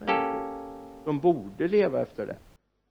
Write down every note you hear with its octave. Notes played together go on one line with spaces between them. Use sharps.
A#3 C#4 G4 A4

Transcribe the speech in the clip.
människor. De borde leva efter det.